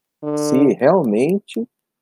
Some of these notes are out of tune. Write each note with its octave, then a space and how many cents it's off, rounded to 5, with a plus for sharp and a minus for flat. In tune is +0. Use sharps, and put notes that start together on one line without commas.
D3 +25